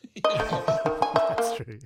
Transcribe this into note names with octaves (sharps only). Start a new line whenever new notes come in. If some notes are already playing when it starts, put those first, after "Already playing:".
D#5
A3
F3
E5
D#3
G#5
E5
A#3